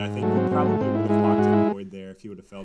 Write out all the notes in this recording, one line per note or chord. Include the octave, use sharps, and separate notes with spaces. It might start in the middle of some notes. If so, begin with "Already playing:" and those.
Already playing: G#2
F#3 A3
C4
G#2 C4
A3
G#2 C4
E4
G#3 E4
E4
G#2 F#4
E4